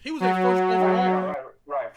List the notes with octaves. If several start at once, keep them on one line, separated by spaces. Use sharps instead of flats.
F#3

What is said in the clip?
He was a first overall Right, pick. right, right.